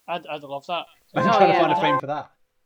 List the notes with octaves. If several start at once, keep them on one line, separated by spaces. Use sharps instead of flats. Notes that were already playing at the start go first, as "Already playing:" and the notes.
C5
G5
F4
A5
C5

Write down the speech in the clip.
I'd, I'd love that. i'm Oh, trying to find a I'd ha- frame for that